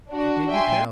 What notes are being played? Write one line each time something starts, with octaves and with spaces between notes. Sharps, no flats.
D4 F#4
E5 G5 G#5 C6